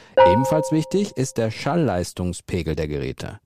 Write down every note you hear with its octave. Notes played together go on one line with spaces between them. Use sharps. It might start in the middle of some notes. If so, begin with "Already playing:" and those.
C5 G#5 A#5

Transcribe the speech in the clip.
Ebenfalls wichtig ist der Schallleistungspegel der Geräte.